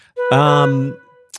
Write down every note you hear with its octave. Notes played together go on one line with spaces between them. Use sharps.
B4
C#5
B4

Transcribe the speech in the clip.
Um,